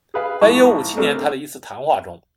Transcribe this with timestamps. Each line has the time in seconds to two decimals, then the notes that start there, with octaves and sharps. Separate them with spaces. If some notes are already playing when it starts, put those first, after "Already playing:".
0.14 G#4 B4 F5
0.41 A#1 G#2 E3 A5 C#6
0.97 A3 C4 D4 A4 A#4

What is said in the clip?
在一九五七年他的一次谈话中，